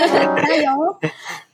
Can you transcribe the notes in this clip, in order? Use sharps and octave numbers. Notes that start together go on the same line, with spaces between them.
F#3 G3 C#4 D#4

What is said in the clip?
加油。